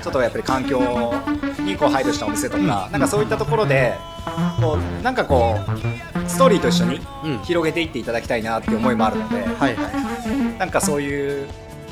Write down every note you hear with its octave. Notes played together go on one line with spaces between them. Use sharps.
D4
C#4
C#4
A#3
C#4
D4
C#4
D4
D4
D4
D4
D4
C#4
D3
C#3
D3
C#3
E3
E3
F3
A#2
F2
E2
F2
G2
A2
A#2
F3
A3
A3
A#3
A3
A#3
A#3
C#4
D4
C#4
A3
A#3
A3
C#4
A#3
G3